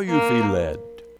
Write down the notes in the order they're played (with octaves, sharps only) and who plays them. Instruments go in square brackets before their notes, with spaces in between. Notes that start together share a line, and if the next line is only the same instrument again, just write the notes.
[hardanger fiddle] A#3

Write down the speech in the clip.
you feel led?